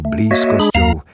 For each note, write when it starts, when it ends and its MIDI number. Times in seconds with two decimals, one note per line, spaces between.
0.05 0.30 57
0.31 0.59 58
0.31 0.59 66
0.31 0.59 73
0.31 0.59 75
0.31 0.59 76
0.60 0.70 56
0.60 0.70 62
0.60 0.70 68
0.60 0.70 83
0.75 0.93 39
0.75 0.93 58
0.75 0.93 77
0.75 0.93 82